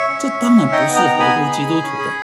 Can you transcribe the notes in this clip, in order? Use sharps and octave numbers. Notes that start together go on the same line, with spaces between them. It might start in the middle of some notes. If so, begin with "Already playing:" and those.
Already playing: C#5 E5
C#4
C#4
C#4
C#4
D#4 D#5 G5
B3
G5 A#5
D#4
B3 G#5 B5
G#4
D#4
G#4
C#4
G#4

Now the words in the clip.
这当然不是合乎基督徒的。